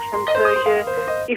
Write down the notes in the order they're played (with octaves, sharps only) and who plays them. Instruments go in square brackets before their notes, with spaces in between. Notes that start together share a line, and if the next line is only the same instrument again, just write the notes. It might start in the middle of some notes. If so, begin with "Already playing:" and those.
Already playing: [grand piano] A#5 C6
C6
[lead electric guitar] D#5
[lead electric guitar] C5 [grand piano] C6
[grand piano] D#6
C6
F5
F5
C5
C5
D#5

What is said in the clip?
šance, že i